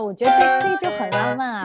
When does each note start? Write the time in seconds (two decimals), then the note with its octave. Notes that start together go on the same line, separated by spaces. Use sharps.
0.24 C4 F4 G4 F5
0.40 C4 F#4 G5
0.60 G4
0.84 G#3
1.12 B2 G#3 B4